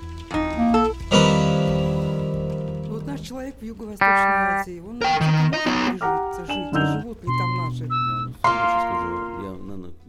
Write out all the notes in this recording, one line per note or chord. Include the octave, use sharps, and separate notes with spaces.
F2 D#4
A#3
A4
D#3 F3 G3 A#3 C4 B4
G3
A#4 G5
D#3
D#4 D#5
B3 D#4
G4 F#5 A#5 D6 F6
D4 G#5 E7 F#7
F#2 D3 D#4 E6 G6 F7
B2 D4 C6
E6
A#3 F4 C6